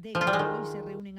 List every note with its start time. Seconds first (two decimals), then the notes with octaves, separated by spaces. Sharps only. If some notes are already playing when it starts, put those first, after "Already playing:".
0.15 F3
0.21 F4
0.27 G3
0.33 G#3
0.39 D#3